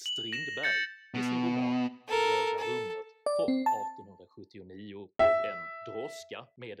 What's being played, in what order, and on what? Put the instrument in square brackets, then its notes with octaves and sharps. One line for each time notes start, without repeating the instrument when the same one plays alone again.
[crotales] F#7
A#6 E7
G6 A6 C#7
[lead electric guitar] B2
[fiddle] A4 A#4
A4
[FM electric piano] D5
C4
A5
[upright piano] E5